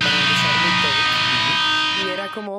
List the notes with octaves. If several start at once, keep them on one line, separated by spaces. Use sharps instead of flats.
D#4 B4